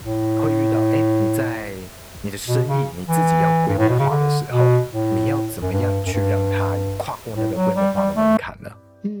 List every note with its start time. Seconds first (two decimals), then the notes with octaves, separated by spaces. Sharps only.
0.03 A2
2.47 B2
2.67 C#3
3.08 E3
3.68 G2
3.78 A2
3.89 B2
3.99 C#3
4.10 D3
4.50 B2
4.91 A2
5.62 F#2
5.72 G2
6.06 F#2
6.13 G2
7.35 A2
7.56 F#3
7.76 G3
7.96 G3
8.16 A3